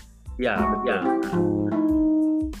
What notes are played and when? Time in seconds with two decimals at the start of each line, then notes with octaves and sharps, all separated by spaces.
0.56 G#3 A3 F#4
1.02 C4 E4 G4
1.33 G#2 F3
1.72 A3 D#4 E4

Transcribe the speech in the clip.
Ya betul. Ya.